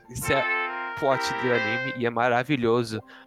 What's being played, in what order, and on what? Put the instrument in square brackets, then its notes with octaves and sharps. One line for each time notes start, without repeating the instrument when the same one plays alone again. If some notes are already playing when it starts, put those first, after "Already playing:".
[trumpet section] C4 F4 A4
A#4
C4 E4 G4 A#4
C5